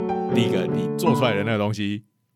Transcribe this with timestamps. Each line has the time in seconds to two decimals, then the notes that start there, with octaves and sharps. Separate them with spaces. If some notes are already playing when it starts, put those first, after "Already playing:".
Already playing: F#3 A3
0.09 G5
0.29 C3 F#3 A3
0.68 D3 A3
1.06 D3 A3 B5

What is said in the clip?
第一个你做出来的那个东西，